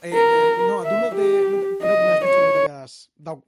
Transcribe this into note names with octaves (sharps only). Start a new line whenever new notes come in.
A#4
E5
G4
D#5
C#5